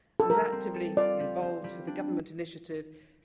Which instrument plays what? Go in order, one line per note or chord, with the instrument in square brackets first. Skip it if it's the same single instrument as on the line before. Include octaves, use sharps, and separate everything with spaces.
[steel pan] A4
[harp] G3 [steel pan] A#4
[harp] C4
A4
[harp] F4 [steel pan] D5
[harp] G3
C4
G3
D4